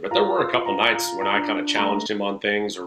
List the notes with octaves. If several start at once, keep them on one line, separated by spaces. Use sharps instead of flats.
F4 A#5
C6
F4
A#5
F4 A#5
A#5
D4
A3 A#5